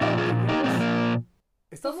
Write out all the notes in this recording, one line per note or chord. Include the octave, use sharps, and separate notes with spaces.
A#2 F3 D#4 G4
F4 G#4
D#4 G4
A#2 F3 G#3 C4
A#3